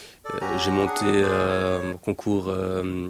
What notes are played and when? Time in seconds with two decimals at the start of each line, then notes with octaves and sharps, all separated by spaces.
0.25 A4 D5
0.41 C#4 F#4 G4 A#5
0.86 D4 G#4 F#5
1.22 G#4 C5 D5
1.49 C#5